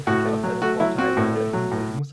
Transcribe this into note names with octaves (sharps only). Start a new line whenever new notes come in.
A2 F#4
A3
F#3
A3 F#4
F#3 E4
C4 F#4
A2
A3
F#3
A2